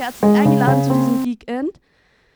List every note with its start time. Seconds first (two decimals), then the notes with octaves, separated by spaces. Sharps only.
0.23 G#3
0.45 C#3
0.67 C#3
0.90 C4